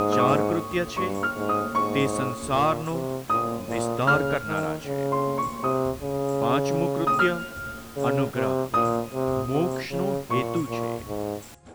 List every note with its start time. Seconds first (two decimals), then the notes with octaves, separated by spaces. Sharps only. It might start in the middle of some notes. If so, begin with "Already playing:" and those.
Already playing: G#2 D#6
0.12 D#6
0.19 C#6
0.97 G2 C#6
1.23 F6
1.36 G#2
1.49 D#6
1.74 G#2 C#6
2.53 A#2
2.92 C3
3.30 A#2 D#6
3.69 A#2
4.07 C#3 F6
4.47 D#3
4.86 C#3
5.12 C6
5.38 C#6
5.64 C3 D#6
6.02 C#3
7.07 D#6
7.19 F6
7.97 C#3
8.35 C3
8.74 A#2 D#6
9.13 C3
9.52 C3
9.91 C#3
10.30 A#2 C#6
10.68 A#2
11.08 G#2